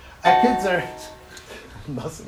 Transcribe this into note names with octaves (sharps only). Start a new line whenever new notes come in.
D#4 F4 F#4 A5